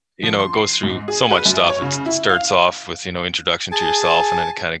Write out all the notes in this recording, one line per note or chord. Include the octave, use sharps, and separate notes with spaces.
F3
C6
C7
G#2
G#4
B4
F#2
C#5
C#3
E4
F5
G#4 G#5 A5